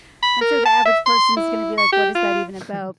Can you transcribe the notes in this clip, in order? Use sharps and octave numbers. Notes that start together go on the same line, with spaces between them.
B5
A#4
A5
E5
C6
E4
C#6
G4
F4